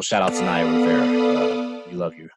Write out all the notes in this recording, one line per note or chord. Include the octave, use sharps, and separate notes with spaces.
B3 A4 D5 F5 B5 D#6